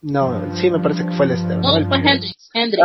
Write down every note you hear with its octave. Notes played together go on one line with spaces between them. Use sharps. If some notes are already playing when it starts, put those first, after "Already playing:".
G2 F3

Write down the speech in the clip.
no, sí me parece que fue Lester, ¿no? No, El- fue Hendrix, Hendrix.